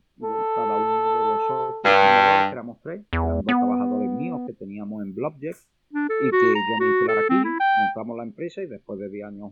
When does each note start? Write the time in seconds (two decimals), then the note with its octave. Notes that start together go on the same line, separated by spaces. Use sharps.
0.23 A4
1.85 G2
3.13 E2
3.49 B3
5.93 D4
6.09 A4
6.32 F#4
6.55 A#5
6.80 F#4
7.08 A4
7.30 C4
7.44 E4
7.60 G5